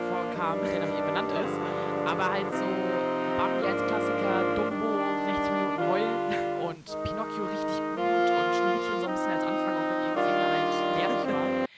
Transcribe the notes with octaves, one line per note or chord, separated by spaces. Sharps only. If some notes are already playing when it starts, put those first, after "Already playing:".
Already playing: A#2 F3 A#3 D4 F4
G2 D#3 G3 D4
G2 D3 F3 G#3 D4
C3 F3 C4 D#4
G#2 F3 A#3 D4 F4
D#3 G3 D4
D3 G3 D4 F4
D#3 G#3 D#4
F3 A#3 F4
F3 C4 D#4
D#3 G3 D4 F4
G2 F3 C4